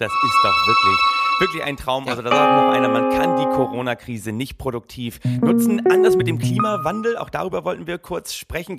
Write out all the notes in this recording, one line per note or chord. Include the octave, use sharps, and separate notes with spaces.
C#6 E6
C4 G#4 D5
B2
A#3
F#4
A#2
B2
D#6